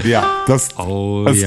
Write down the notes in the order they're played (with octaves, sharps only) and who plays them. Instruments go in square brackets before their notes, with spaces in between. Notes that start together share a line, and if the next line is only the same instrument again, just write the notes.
[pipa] F4
G4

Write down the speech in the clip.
Ja, das, Oh, das ja.